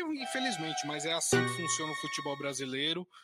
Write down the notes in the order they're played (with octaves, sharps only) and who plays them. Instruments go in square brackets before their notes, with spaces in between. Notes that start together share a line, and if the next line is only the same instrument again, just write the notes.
[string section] E5 F#5 G5
[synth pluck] B2 G4 F#6 [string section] C#6 A#6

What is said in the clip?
Infelizmente, mas é assim que funciona o futebol brasileiro,